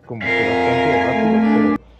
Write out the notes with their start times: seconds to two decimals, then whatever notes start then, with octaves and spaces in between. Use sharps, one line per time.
0.22 F2 A#4 E5 F5 G#5
1.12 A3
1.41 D4